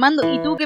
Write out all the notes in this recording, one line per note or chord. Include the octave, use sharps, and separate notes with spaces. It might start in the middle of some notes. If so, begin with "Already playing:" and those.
E3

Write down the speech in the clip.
mando y tú que